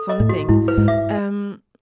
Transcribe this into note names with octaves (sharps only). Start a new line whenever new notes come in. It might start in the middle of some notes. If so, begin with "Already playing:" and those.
Already playing: A4
D#5
A2
F#4
G#2 E4
B4
G#2
E5